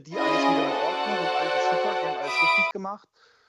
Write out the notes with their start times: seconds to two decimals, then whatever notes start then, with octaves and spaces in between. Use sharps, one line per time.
0.15 C#4 E4 F4 G#4 D5 D#5
0.66 F#4 A4 C5 D5 F#5
2.24 E5 B5 D6 D#6 D7